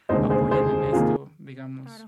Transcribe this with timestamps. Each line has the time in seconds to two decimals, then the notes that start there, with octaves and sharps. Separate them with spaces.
0.09 F1 D#2 D3 G#3 C5 D#5
0.30 G#4 C5
0.51 G#4 C5
0.92 C3 D#3 A#3 F4 G#4